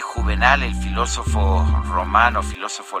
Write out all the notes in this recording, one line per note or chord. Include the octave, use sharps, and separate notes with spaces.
B1
D2
C#2